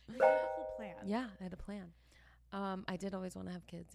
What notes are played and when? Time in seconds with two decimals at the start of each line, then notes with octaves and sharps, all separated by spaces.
0.20 B4 C5 D#5 G5 A#5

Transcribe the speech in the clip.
Like I have a whole plan. Yeah, I had a plan. Um, I did always want to have kids.